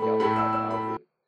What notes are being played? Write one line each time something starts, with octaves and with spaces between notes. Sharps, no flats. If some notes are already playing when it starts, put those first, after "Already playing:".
Already playing: A2 A3 B5
A2 A3 B5
E6
E6
B5